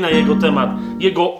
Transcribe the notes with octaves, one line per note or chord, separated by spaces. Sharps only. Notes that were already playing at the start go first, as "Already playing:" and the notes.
G1 C#2 G3 A#3 A#5